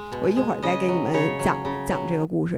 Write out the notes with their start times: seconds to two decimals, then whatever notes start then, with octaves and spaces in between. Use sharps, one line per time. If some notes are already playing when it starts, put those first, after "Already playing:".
Already playing: G#3
0.12 B2
0.37 G#3
0.63 C#3 D#5
0.88 F#3
1.14 C#3 C#5
1.39 F#3
1.65 C#3
1.91 F#3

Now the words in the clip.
我一会儿再给你们讲讲这个故事。